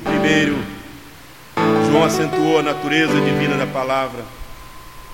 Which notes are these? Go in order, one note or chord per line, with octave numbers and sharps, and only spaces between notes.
A2 G3 D4 G5
A2 E3 A3 D4 A5
G5
E5
F#4
F#4
D3 G3 B3 D4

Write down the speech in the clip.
primeiro, João acentuou a natureza divina da palavra.